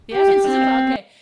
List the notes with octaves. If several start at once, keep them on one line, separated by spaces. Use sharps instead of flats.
G4
C4